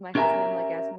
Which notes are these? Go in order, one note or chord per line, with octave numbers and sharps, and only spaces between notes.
C#4 G4 A#4 E5 G#5 A#5